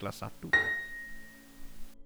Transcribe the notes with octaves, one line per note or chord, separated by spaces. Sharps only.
A#6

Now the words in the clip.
kelas 1